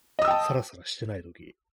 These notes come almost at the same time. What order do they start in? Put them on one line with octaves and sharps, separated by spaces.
D#5 D#6 E6 G5 A5